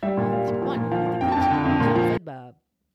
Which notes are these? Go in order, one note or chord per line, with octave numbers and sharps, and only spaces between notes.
G3 E5
A#2
G3 F5
A#2
F3
A#2
F3 F5
F3
F2 G5
A5
F2 G5
D3
F2
A#2
F3